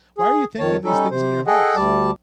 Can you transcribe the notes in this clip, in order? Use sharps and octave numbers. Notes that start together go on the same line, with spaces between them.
G#4
F2 D#3 C#5 A5
G3 C#4 D#4 A4
C3 C5
G#4 A4 D#5 F#5 G5
D2 G3 D5 A5